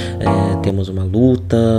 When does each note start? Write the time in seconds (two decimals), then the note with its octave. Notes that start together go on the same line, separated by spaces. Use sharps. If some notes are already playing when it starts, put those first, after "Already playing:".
Already playing: A#2 F3 C4
0.26 E3 A#3 C#4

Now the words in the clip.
É, temos uma luta,